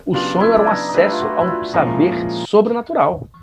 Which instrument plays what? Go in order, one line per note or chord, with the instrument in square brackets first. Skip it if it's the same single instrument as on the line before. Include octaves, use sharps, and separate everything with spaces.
[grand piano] C#3 F#3 B3 D4 G4 [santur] F4
[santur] E4
D4
D#4
D#4
[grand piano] A3 D4 G4 B4 [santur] E4
[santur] F4
F#4
E4
F4
[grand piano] A#2 F3 G#3 C#4 E4 [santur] D#4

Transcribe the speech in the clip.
O sonho era um acesso a um saber sobrenatural.